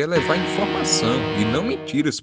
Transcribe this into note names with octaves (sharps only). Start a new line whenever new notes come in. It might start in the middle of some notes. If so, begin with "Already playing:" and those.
E2 D#3 F#3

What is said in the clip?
é levar informação e não mentiras